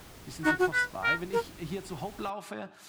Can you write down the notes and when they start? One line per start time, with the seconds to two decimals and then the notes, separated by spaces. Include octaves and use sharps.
0.45 D#4 F#4
0.59 F#4
0.74 B4
1.04 A#4
1.33 A#4